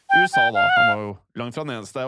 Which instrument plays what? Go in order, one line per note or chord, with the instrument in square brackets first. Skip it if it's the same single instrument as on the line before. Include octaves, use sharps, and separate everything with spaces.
[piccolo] G5
G5
F5
F#5
F5